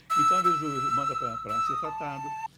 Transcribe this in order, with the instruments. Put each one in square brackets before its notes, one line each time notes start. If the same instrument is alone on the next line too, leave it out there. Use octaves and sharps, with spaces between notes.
[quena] E6
E6
E6
D#6
A5